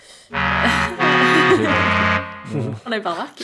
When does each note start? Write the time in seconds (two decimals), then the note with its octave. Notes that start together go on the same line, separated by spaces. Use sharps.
0.32 D#2 C#3 F#3
0.98 C#3 F3 B3 F#4
1.63 F#2 F3 G#3